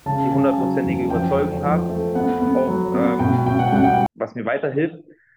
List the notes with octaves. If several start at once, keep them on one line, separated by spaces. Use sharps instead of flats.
C#3 A5
C#3 G#5
F#3
E2
F2 G5
A3
F3
A3
B3 F#5
B3
F#3
B3
B2 G5
B2 G5
F#5
G5
G3 F#5
G5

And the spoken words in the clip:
die hundertprozentige Überzeugung habe, auch ähm, was mir weiterhilft.